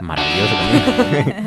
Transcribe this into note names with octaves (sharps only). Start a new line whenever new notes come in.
D4 F#4